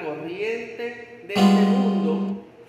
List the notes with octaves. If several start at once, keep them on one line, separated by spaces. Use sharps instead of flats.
G3 G#3 B3 F4